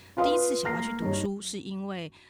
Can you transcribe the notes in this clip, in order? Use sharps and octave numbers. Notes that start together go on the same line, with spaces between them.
F4 B4 F5 C6 D#6
A#3 F6 A#6 C7
G2 D#4 C#5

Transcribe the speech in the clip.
第一次想要去读书，是因为